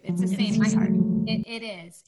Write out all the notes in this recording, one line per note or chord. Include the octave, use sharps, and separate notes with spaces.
F3
F#3
G3
G#3
D2 C#3 E3 A3
G#3
G3
F#3
F3
D2 C#3 E3